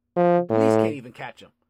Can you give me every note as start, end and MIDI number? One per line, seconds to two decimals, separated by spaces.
0.16 0.39 53
0.50 0.87 45